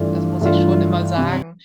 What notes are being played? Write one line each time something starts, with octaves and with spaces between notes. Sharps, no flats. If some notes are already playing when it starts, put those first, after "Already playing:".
Already playing: G2 E3 A3 D4 F4
G2 E3 A3 D4 F4
C3